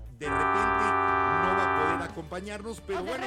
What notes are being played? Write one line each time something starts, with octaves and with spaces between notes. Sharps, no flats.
F#2 G4